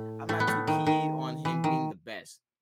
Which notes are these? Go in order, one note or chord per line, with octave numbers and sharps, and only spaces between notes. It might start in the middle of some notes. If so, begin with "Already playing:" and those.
Already playing: A2 A3
A2 A3
B3
A2 A3
D#3
D#3
E3
D#3